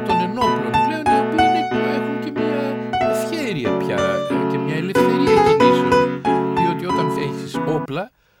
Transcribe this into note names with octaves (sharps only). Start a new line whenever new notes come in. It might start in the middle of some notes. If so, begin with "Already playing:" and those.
Already playing: B2 A3
A5
A3 B5
B2
A5
B2 A3 G#5
F#5
B2 A3
B2 A3
F#5
B2 A3 E5
C#3 F#3 A3 D5
D5
C#3 F#3 A3
C#3 F#3 B3 B4
A4
G#4
A4
C#3 F#3 B3 B4
B4
C#3 F#3 A3 G#5
A5
C#3 F#3 A3 B5
C#3 E3 B3